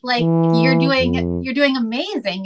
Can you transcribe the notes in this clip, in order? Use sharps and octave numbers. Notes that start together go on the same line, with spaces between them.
E3
F2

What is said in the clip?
Like you're doing you're doing amazing.